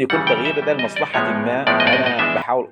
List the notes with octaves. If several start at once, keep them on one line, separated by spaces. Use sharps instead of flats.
C#3 E3 G3 F#5
G5
E5
C#3 E3 G3
D#5
D5
A2 F3 G#3 B3 C#5
A2 F3 G#3 B3 D5
D#5
D5
D#5
D#5
E3 G#3 B3 D4 E5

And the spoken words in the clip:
يكون تغيير ده لمصلحة ما أنا بحاول